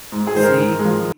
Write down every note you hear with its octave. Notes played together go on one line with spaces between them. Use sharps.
G#2
G#4
D#3 G#3 C5
A#4
G#2
F3 G#3